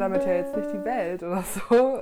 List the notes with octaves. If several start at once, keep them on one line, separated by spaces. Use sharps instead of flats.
C#4
D4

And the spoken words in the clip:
damit ja jetzt nicht die Welt oder so.